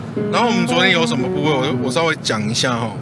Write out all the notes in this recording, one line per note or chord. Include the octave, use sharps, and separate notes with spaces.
G#3
A#3
B3
A#3
F#3
D#3
B2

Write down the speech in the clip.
然后我们昨天有什么部位，我我稍微讲一下哈。